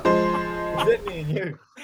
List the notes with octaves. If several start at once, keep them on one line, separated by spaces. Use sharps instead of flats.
F3 G#3 C5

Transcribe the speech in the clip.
Was that me and you?